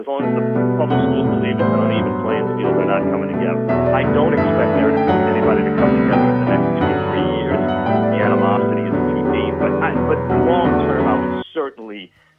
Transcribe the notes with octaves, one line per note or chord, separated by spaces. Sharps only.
B2 A3
B2 G3 B3
E2 C3 F#3 A3 F#5
A2 G3 B3
A2 E3 G3 B3 C5
G2 F#3 B3
B2 G3 B3 A4
A4
F#2 E3 G3 B3 F#4
D4
E4
D5
F#2 D3 G3
B2 A3
E2 B2 F#3 E5
D5
D2 D3 G3 B3
G2 E3 A3 E5
F#2 D3 A3
G5
G2 F#3 A3 F#5
D2 D3 G3
D2 C3 G3 B3
B2 F#3 B3 G5
F#2 E3 G3 B3
G2 D3 F#3 F#5
E2 D3 F#3
G2 F#3 B3 E5
F#5
A2 G3 B3 E5 G5
F#5
D5
B4
A2 G3 B3 C5
B4
A2 G3 B3
E2 D3 F#3 B3
E2 D3 F#3 B3 G4
E2 D3 G3 B3
E2 B2 F#3 B3
C2 C3 F#3 B3 F#4
E2 D3 A3 F#4
F#2 F#3 B3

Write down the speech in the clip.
as long as the public schools believe it's an uneven playing field, they're not coming together. I don't expect there to anybody to come together in the next two or three years. The animosity is too deep, but I, but long term, I would certainly